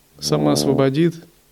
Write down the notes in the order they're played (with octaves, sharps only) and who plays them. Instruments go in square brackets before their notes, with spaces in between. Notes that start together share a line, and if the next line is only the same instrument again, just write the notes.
[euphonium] D2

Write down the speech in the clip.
самоосвободит,